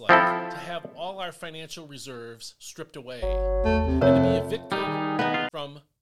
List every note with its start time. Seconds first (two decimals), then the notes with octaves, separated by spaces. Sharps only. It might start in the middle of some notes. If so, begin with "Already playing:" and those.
0.09 F3 C4 E4 A4
3.22 G1 F#3
3.65 D#2 A3
3.87 C3
4.01 F2 C3 A3 A#4 C#5
4.72 G3 D#4 G4 B5
4.87 D#3 G#4
5.19 B3 D#4
5.34 F4